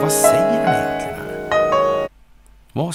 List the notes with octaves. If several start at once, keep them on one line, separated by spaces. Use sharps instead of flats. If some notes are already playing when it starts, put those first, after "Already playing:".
Already playing: D#3 G#3 C#4 G#4 D#5
E5
F#5
F#2 D#3 G#3
D#5
C#5